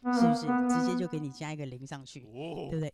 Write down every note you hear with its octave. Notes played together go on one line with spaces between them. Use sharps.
B3
A#3
B3
B3